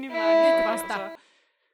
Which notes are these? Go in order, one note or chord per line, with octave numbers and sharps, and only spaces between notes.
E4